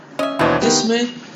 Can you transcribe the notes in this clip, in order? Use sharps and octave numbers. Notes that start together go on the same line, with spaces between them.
C#4 D#5 E5
D#2 B2 E3 D4 E4 C5 C#5 D#5
D#3 B3 G4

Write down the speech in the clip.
جس میں